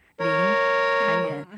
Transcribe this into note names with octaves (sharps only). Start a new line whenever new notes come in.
A#4 C#5